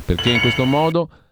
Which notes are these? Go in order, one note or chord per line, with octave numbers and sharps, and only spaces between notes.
F#7
F7
C#7
F#7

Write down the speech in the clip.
Perché in questo modo